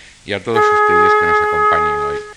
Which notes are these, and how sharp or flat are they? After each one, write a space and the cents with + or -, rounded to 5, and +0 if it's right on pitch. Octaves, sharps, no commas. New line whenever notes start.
G#4 +25